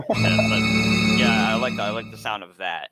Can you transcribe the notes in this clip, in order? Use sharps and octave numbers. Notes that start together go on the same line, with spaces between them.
A1 D2 F#3 D#6 E6 C#7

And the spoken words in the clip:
yeah, but yeah, I like that. I like the sound of that.